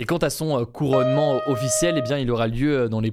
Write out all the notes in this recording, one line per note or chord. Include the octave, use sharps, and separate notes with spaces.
D#5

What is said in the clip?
Et quant à son euh, couronnement officiel, eh bien, il aura lieu euh, dans les